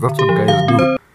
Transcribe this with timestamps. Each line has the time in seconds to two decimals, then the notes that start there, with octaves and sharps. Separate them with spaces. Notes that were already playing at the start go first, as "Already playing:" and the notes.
0.09 D3
0.19 G4
0.29 F3
0.48 D3 F5
0.68 C4
0.79 C5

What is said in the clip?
that's what guys do.